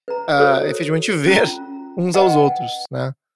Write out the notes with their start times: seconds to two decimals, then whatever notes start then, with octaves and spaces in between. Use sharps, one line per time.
0.08 B4 A#5
0.38 F#4 A4 A#4 C5 C#5
1.27 C#4 F4 A#5
2.14 B4 D#5 F#5 G5 A5